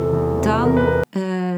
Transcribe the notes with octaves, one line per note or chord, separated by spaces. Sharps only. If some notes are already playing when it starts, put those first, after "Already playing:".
Already playing: E2 C3 F3 A4
E2
C3 F3
E2 A#4
B4
A#4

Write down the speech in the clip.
dan uh,